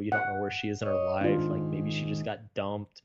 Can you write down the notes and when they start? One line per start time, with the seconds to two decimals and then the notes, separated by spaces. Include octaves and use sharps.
0.12 F#5
0.83 C#5 D#5
1.21 G#2 D#3 D4 F4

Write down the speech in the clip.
You don't know where she is in her life. Like maybe she just got dumped.